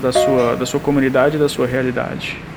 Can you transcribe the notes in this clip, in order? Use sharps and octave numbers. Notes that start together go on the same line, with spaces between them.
F#4 D#5 F5